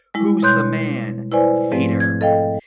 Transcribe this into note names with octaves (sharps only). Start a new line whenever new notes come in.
G3 G#3 E4
B2 C#5 C6 F#6 G6
E4 B4 C5 D5 G#5
G#2 F3 A3 C4
G#6
A4 D#5 F5 G5